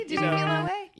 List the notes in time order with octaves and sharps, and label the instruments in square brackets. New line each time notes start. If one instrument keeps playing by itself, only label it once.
[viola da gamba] D#3 [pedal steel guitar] G4
[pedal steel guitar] G4
G#4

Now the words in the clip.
Did you, know. feel that way?